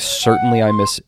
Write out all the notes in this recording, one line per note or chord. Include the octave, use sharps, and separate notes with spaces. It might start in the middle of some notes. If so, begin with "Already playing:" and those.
C#5
F#5
C6